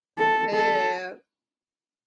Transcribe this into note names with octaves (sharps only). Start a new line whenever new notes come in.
A4
A4